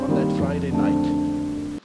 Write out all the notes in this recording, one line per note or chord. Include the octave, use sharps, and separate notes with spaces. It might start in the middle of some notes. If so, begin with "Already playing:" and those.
Already playing: G2 C4 C5
D#3 G3 A#3
F2
D3 A3 C4